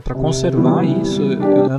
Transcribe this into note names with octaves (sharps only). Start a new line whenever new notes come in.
C3
E3 G3 B3 E4
G3
D4 G4 D5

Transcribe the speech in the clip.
para conservar isso, eu, eu